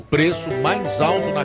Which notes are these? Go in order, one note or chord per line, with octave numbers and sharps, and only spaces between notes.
E3
E3
G3
B3
D4
A3
G3
F3
G3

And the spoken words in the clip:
preço mais alto na